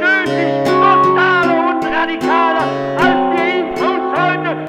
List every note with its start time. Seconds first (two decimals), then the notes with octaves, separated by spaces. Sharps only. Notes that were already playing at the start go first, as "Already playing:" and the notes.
Already playing: G#3 D#4 A4
0.26 C#3
0.65 G#3 C#4 F#4
1.04 F#3
1.43 C4 E4
1.82 A3
2.21 C4 F#4 A4
2.60 C#3
2.99 F#3 C4
3.38 A3
3.76 C4 F#4 A4
4.16 D#3